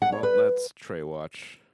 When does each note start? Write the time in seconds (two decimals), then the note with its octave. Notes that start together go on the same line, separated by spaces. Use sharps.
0.02 F#5
0.12 C#5
0.23 B4